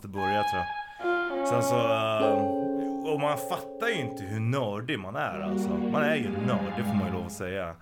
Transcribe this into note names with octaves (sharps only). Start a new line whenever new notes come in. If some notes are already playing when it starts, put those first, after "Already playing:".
G#5
F4
C#4
C#4 G#4 A4 C5 C#5 G5
G3 A#3 F#4
G2 G3 G#3 F5 G#5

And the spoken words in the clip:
det började tror jag. Sen så... eh, och man fattar ju inte hur nördig man är alltså. Man är ju nörd, det får man ju lov att säga.